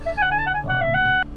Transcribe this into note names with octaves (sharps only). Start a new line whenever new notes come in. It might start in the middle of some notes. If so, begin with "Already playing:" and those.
E5
G#5
F#5
G#5
A5
F#5
G#5
F#5
E5
F#5